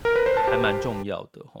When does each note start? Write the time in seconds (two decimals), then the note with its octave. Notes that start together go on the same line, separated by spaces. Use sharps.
0.05 A#4
0.16 B4
0.26 C5
0.37 A5
0.47 G4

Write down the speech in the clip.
还蛮重要的，